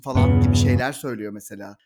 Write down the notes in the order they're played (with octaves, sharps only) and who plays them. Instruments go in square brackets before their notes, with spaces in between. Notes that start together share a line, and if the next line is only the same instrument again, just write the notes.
[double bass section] A#1 E2 C#3 [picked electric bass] G2 B3